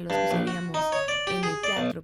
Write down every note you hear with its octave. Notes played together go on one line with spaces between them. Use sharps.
G2
A#1
F#4
D#4
C#5
D5
G4
G#4
D5
B1